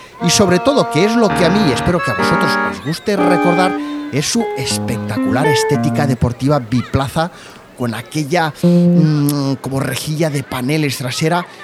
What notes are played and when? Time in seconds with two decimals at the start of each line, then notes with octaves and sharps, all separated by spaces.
0.20 A#3
1.30 D#2 C#3
1.98 C#5 E6
2.19 G3 A#3 D4 G#4 A#4 C#5
3.19 D4 G#4 G5
4.40 G#4
4.71 G#2
5.17 C4
5.44 A4
5.74 A#2
8.63 F3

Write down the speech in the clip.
Y sobre todo, que es lo que a mí, y espero que a vosotros os guste recordar, es su espectacular estética deportiva biplaza con aquella mm, como rejilla de paneles trasera